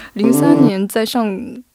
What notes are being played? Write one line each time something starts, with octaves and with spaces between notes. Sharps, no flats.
C3
D3
E3
D3